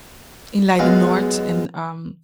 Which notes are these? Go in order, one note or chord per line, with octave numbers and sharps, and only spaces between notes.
F#2 G#3 B3 F4